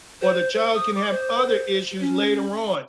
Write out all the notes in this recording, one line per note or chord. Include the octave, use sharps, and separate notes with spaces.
C5
C5
D#6
D6
C5
C#4